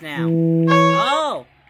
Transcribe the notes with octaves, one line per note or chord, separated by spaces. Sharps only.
E3
C#5